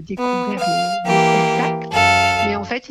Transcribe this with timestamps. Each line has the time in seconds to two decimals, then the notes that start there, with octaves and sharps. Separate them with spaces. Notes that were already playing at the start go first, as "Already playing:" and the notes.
0.17 B3
0.57 F5
1.04 E3 A#3 G4
1.92 F#2 A4 F5